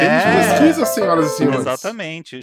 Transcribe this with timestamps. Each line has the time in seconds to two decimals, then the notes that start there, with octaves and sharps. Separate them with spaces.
0.25 G2 F3 A3 F5
0.37 E5
0.50 D5 F5
0.82 C5 E5
1.01 B4 D5
1.16 B4
1.21 A4 C5
1.41 C3 G3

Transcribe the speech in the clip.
temos pesquisa, senhoras e senhores. Exatamente.